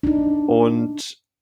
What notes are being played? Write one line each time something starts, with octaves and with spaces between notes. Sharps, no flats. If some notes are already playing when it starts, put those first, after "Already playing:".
D4 D#4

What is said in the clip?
Und